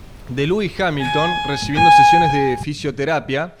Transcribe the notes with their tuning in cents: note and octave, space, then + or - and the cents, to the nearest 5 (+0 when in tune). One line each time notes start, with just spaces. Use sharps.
G#5 +15
G#5 -10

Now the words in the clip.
de Lewis Hamilton recibiendo sesiones de fisioterapia.